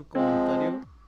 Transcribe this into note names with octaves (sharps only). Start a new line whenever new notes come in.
F3 G#3 C4